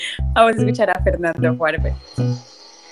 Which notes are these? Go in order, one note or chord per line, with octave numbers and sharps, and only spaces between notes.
C2
B2 B3
C2
B2 B3
C2
B2 B3